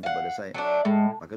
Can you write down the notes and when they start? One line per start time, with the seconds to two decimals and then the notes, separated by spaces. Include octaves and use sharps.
0.03 F5 F#5
0.54 F#3 A3 D4
0.85 A2 G#3